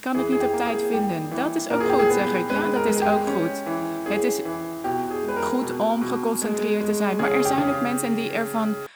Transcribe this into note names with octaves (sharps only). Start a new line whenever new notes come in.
E3 G#4
G#4
G4
A#3
G#4
G3 G4
E3
A#2 A#4
G#4
G4
G#4
B3 G#4
G#3 B4
A#4
G#3
G4
C#4
E3
C#4 G#4
E3
B2 G4
G#4
G#3
B4
A#4
B2
B2
G#3
G#3
C#3 G#4
G4
C#3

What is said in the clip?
kan het niet op tijd vinden. Dat is ook goed, zeg ik. Ja, dat is ook goed. Het is goed om geconcentreerd te zijn. Maar er zijn ook mensen die ervan